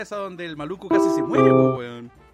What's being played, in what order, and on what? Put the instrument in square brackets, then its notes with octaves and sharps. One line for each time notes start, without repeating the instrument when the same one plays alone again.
[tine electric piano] E4 G4
[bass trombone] C3 [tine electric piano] G#4 D6